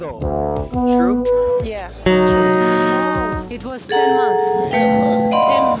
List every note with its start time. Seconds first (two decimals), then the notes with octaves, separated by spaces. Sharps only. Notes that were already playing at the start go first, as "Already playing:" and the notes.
0.19 D2
0.73 B3
1.24 B4
2.06 F#3 D#4
3.89 G#4 A4 F#5 A#5
4.71 A3 B4 F5 G5
5.31 D5 D#5 F5 F#5 B5 C6